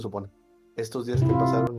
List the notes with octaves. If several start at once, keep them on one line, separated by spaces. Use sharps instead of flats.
C3
E4
F4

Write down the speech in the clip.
supone. Estos días que pasaron